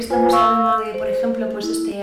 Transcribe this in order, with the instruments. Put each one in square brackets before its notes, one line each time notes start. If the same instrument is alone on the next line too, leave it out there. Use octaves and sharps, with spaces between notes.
[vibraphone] F4 B4 C5 G#5
F5 C#6 E6
C5
E4